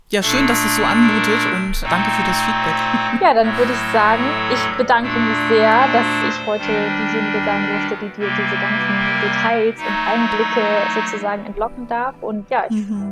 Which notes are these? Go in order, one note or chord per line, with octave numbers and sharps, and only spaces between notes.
A#2 A3 D4 A4
A#4
A#2 A3 C4 D#4
C5
A2 F#3 A3
A4
A#2 A3 D4
C5
D#3 G3 D4
C3 G3 A#3
A#4
F#3 A3 D#4